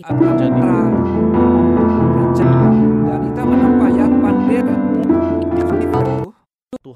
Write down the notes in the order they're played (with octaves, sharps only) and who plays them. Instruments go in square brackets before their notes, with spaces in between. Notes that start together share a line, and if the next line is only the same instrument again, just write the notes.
[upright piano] C2 D4
E4
B2 D4
C4
C2 B3
B2 A3
F2 G3
E3 A3
F2 B3
E3
F2 A3
C3 E3
F2
C3 E3
D2 A3
D3
D2
D3
F2 B3
C4
D3 B3
F2 C4
D4
D3
C4
G2 B3
D3 C4
G2 D4
D3
F2 E4
D3
F2 F4
D3 G4
C2 A4